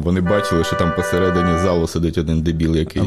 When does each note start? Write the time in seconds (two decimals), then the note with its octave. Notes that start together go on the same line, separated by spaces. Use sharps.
0.25 G4 B4 D5
0.61 G4 B4 D5
0.98 G4 B4 D5
1.34 G4 D5 F#5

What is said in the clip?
Вони бачили, що там посередині залу сидить один дебіл якийсь.